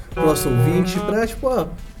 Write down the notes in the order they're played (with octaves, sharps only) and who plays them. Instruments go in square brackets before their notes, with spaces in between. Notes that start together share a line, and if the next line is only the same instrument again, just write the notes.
[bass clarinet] E3 [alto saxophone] F#3
[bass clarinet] D#3
[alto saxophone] E3
F#3
G#3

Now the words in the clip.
pro nosso ouvinte pra, tipo, ó,